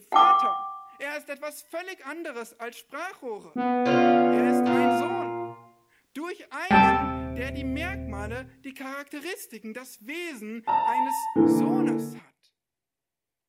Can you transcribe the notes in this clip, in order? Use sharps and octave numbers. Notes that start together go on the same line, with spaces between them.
F#5 G5 D6
B3
D3 C#4 F4
A#2 F4
D#1 C3 G3 G5 A5 E6
A5 A#5
D3 E3 A#3